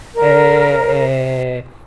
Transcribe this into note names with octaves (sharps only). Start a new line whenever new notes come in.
A#4